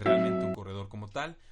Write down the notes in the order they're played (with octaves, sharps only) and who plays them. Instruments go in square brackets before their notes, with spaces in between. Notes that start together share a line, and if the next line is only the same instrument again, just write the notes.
[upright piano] F#3 C4 D#4 F#4 [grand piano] E5